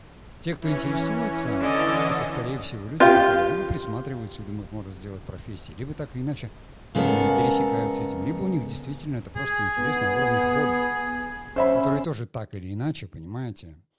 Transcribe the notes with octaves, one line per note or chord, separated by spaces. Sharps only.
E3 C#4
D3 D#5
F4 G4 F5
C#3 G#3 B3 A4 A#4
G#4
B3
C#4 C5 E5 B5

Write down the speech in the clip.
Те, кто интересуется, это, скорее всего, люди, которые либо присматриваются и думают, можно сделать профессии, либо так или иначе эм, пересекают с этим, либо у них действительно это просто интерес на уровне хобби, которые тоже так или иначе, понимаете,